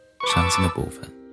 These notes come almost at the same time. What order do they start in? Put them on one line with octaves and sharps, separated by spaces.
C#6 B4 D6 A5 E6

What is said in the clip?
伤心的部分。